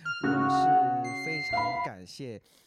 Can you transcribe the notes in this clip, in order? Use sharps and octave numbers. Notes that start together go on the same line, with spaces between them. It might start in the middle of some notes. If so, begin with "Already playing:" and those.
F6
C#3 F#4
C7
F5 B5